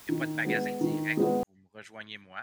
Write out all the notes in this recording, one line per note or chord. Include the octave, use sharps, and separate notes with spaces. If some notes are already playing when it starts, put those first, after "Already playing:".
D#3
G#3 B3
D#3
G#3 B3